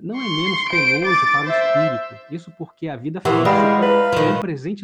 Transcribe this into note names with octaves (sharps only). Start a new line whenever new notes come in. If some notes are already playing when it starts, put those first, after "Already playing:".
C6 C#6
C5 D7
D6 A6
C5 E5
E3 F3 G4 A#4 F#5
G3 G#3 F5 F#5 B5 D#6
E4 B4
D#3 F3